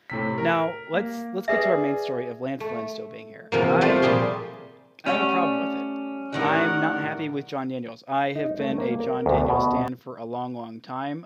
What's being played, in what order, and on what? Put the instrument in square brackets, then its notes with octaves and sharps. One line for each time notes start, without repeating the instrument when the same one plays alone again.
[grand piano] A2 C3 B6
A#4
A#3
[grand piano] G#4 D5 [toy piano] B4 E5
[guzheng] A3
E2 C3 F3 A#3
C3 F3 A3 C5
A#2 G3 G4 G#4 C6
[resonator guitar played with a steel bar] G3 A3 F#5 [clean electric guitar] C#4
[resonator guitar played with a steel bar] A2 D#3 G3 [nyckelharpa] A#4 F#5
[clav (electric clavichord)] D#4
A3
A#3
A#4
D2
B2